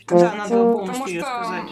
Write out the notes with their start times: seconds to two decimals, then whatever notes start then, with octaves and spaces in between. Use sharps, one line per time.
0.12 F3
0.50 A#3